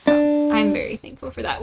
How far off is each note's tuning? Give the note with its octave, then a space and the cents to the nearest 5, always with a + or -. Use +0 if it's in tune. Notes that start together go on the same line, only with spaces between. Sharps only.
D4 +5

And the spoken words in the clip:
So, I'm very thankful for that.